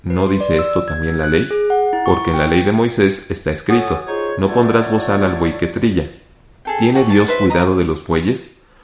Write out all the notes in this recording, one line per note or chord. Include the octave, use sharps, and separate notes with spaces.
B4
C6
D5
E6
G#6
F#6
G#4
F#5
E4
C#6
G5
F#4 A4 C#5 G#5 D#6
D#4 F4 G#4 C5 C#5
F#3 A3 F4 A4 C#5 D5
G#4 A4 G5
F#4 D5 G5
A5
B4 C5 E5
D#5 A#5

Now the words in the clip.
¿No dice esto también la ley? porque en la ley de Moisés está escrito, no pondrás bozal al buey que trilla. ¿Tiene Dios cuidado de los bueyes?